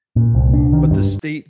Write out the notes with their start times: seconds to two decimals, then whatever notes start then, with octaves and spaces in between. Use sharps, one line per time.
0.16 A#2
0.35 C2
0.54 D4
0.73 D#3
0.91 G2